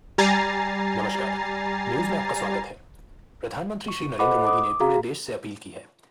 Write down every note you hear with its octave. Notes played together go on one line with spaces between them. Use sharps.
G3 G#5 A#5 A6 C7
C#6
A4 C5 D#5 F#5 B5 D6
D6 D#6
F#4 G#4 F5 A#5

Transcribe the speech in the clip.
नमस्कार, न्यूज़ में आपका स्वागत है। प्रधानमंत्री श्री नरेंद्र मोदी ने पूरे देश से अपील की है